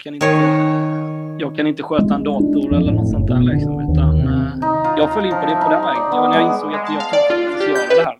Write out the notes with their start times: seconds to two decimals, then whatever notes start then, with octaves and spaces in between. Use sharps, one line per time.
0.21 D#3 C#5 G#5
1.98 G#3
2.40 D4
2.71 F2
2.86 A2
3.10 F#1
3.28 B2
3.52 D3
3.88 D#2
4.20 C3
4.62 D#4
4.84 F4
5.02 A#5
5.31 F3
5.49 E5
5.61 D#4
5.83 C6
5.95 D5
6.12 B3
6.33 G#3
6.73 G#3
6.87 A5
7.00 F5
7.13 D5
7.30 F4
7.47 D4
7.60 G4
7.75 G6
7.90 B4